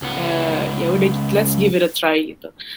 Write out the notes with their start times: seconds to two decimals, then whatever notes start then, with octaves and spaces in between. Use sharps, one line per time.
0.02 C#2 B3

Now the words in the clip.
uh, ya udah let's give it a try gitu.